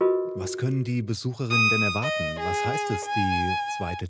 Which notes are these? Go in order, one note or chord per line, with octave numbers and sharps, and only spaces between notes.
F4 F#4 G#4 A#4 B4 D#5
D#6
D#5
G#4
G#5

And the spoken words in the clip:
Was können die Besucherinnen denn erwarten? Was heißt es, die zweite